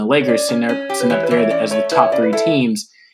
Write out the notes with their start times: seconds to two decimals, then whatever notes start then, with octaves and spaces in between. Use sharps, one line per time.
0.21 C#5
0.28 C#4 D5
0.49 C#4
0.69 C#4
0.90 G4
1.00 B4
1.10 E3 C#5
1.23 B4
1.31 E3
1.37 C#5
1.51 C#4 D5
1.71 A3 C#5
1.91 E4 B4
2.02 C#5
2.12 C#3 D5
2.22 B4
2.33 E4 A4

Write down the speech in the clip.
the Lakers sitting up, sitting up there as the top three teams,